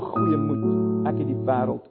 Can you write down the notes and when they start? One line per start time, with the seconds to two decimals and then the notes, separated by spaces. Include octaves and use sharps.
0.15 A2 D#6
0.62 F#3 A3
1.08 A2
1.55 F#3 A3